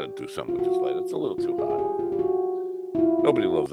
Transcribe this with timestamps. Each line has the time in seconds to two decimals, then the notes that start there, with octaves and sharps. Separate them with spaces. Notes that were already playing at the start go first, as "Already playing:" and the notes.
Already playing: G4
0.49 F4
0.59 F#4
1.38 F4
1.58 G#4
1.70 G#4
1.79 G4
1.99 F4
2.12 G4
2.19 F#4
2.95 E4
2.99 F4
3.19 F4
3.39 F#4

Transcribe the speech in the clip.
to do something with this light. It's a little too hot. Nobody loves